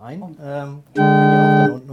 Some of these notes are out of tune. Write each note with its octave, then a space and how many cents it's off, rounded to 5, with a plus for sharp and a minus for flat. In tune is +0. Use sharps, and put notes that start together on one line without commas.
D3 +0 G#3 -20 G5 -35